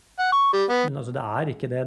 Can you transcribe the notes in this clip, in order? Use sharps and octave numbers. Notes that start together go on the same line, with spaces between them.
F#5
C#6
G3
B3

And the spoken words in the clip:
Men altså, det er ikke det.